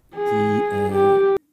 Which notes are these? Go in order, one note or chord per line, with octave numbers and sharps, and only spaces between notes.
G#4
G4